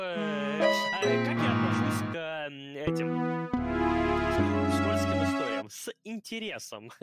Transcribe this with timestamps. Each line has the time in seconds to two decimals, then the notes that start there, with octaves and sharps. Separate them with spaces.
0.14 G#3
0.60 E4 C#5 D#5 B5
1.02 A#2 C4 G#4 E5 B6
1.37 G#2 D#3 E3
2.87 E3 B3
3.53 D1 B3 E4 F4 G#4
4.38 F#2 G#3 C#4 D4 E5